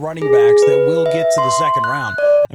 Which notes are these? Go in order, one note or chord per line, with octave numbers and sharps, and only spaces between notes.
G#4
B4
E5
C6
F#6
D5